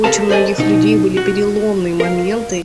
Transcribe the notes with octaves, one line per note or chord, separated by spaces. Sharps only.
G4 A4 A#4 F5 A5
G4 C5 D5 D#5 G#5
B2 D#4
F#4
A#4 F5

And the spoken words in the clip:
очень многих людей были переломные моменты,